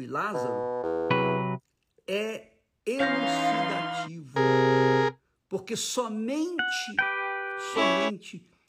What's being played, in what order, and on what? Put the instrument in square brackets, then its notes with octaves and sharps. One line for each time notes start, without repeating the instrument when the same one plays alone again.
[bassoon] B2
E2
[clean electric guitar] C3 F#3 B4
[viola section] E3 D#4 C6 [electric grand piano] C#4 G6 A#6 [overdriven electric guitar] F5
[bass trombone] C3 [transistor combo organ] G#4 A#4
[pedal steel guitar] F#5
G4 B4 G5
[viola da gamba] C#4 E4 C#5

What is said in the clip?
e Lázaro é elucidativo, porque somente, somente